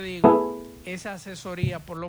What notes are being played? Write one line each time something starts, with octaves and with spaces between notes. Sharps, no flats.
A3 B3 E4 G#4